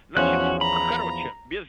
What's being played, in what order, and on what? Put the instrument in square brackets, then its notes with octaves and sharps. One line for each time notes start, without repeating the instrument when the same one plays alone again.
[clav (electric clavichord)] E2 F3 [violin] C#4 [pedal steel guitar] F#4 F#6
[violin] A#5 [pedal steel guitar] B5